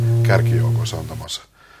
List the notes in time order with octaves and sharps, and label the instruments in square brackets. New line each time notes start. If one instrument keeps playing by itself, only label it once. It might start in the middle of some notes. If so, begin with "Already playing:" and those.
Already playing: [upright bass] A#2